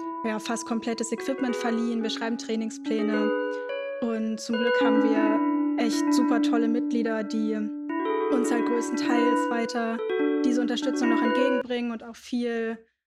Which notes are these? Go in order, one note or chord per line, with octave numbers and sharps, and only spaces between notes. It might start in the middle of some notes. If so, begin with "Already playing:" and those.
Already playing: E4
F#4
B4
G#4
F#4
C#4
D4
G#4
B4
C#5
B4
B4
C#4
D4
E4
D4
D4
E4
D4
D4
D4
E4
F#4
A4
G#4
F#4
D4
E4
F#4
D4
D4
E4
B4
A4
F#4
D4
D4
F#4
E4
B4
C#5